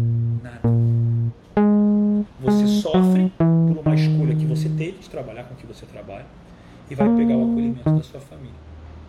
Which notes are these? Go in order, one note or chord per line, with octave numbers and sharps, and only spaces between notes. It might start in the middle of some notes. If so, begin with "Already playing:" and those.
Already playing: A#2
A#2
G#3
G#3
F#3
E3
D#3
G#3
A#3
D#3